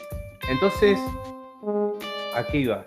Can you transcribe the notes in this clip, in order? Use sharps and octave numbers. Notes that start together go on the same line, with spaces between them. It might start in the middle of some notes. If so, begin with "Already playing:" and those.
Already playing: D5
C5
C4
G#3
D5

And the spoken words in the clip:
entonces, aquí iba.